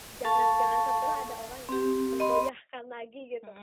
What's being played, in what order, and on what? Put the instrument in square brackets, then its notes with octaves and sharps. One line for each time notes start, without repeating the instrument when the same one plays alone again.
[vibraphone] A4 F5 A5 C#6
C4 G4
D#5 B5 C6